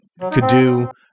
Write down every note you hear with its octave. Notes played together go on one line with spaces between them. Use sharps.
F#3
D#4
C4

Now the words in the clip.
could do